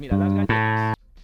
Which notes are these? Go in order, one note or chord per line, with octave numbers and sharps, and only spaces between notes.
G2
A2